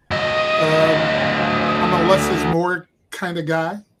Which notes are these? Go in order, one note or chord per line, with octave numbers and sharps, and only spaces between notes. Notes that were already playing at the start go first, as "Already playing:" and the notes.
D2 D#5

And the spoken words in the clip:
Um I'm a less is more kind of guy.